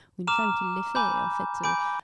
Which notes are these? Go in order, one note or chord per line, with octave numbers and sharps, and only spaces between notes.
A#5 D6 F6 E7
G#5 B5 D6 G6
G#5 B5 D6 G6 D7